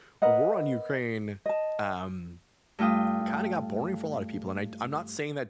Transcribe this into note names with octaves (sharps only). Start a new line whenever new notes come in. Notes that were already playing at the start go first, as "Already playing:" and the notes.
A#4 B4 D#5 F#5
D#5 A5
G2 A3 F4 G5 D#6